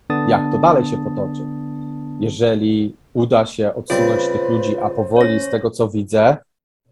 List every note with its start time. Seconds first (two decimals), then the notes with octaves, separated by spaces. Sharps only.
0.10 D3 B3 D4 A5 D#6 A6
3.90 C#3 G3 C4 F4 B4 C5
5.16 C#4 C#5 A#6